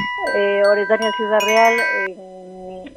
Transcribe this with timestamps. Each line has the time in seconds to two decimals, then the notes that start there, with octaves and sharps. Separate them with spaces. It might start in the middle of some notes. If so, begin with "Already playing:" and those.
Already playing: B5 B6
0.27 G6
0.65 G6
1.02 B5
1.40 B5 D#7
1.48 C#7
1.57 B6
1.65 C#7
1.78 G6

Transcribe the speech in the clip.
Eh, Oretania Ciudad Real eh,